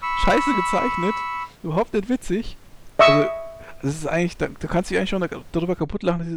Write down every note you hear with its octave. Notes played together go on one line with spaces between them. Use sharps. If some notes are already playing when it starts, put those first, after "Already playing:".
B5 C#6 E6
D#5 E5 C#6 E6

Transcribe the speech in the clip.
Scheiße gezeichnet, überhaupt nicht witzig. Also, das ist eigentlich, da, du kannst dich eigentlich schon da- darüber kaputt lachen, dass sie